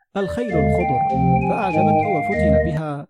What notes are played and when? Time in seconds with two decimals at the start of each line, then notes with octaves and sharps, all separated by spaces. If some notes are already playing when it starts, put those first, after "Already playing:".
0.20 D5
0.50 D#2 D3 G#3 F5
0.80 G5
1.11 D2 C3 F3 C4
1.41 G#5
1.73 G#2 D#3 G#3 G5
2.03 F5
2.33 D#2 D#3 G#3 D#5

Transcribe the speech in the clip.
الخيل الخضر فأعجبته وفتن بها